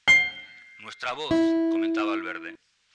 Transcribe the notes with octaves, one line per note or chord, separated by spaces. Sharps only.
C7 G7
E4